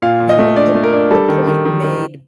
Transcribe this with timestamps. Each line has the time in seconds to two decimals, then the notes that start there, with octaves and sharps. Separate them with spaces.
0.02 A#2 F5
0.20 A#2
0.29 D#5
0.39 A3
0.56 D4 D5
0.75 A3
0.84 A#4
0.93 D4
1.11 G3 A4
1.28 D#3
1.47 D#3
1.65 D#3
1.83 D#3